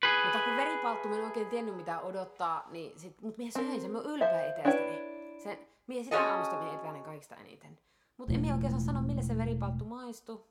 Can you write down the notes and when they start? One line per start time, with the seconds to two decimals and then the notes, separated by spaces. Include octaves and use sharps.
0.03 G#4 B4
3.55 C4 A#4
4.21 F3 C5 E5
4.65 D4 E4 B4 C#5 G5
6.11 C#4 F#4 G#4 A4 D#5
8.28 E1 A2 F3